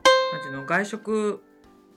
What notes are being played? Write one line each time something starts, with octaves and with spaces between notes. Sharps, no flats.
C5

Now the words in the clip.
なんていうの外食